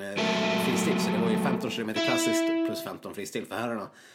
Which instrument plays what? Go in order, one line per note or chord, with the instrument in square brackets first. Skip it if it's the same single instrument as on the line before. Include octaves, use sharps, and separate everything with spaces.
[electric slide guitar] F#3 G#3 A3 A4 A#4 E5
E4 E5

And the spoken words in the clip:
eh, fristil. Så det var ju 15 km klassiskt plus 15 fristil för herrarna.